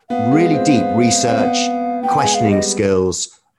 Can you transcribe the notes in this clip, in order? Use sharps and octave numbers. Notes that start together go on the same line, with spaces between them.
B3 F5
G#3
C4
B3
C4
B3
B3 G5
G#3 G#5
F5
G3
D#5